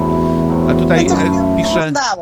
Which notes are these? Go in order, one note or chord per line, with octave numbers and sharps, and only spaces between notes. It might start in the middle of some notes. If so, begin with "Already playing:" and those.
Already playing: E2 C3 F#3 A3 B3 D4
A2 F#3 C4
F#2 A2 E3 A3
F#3 B3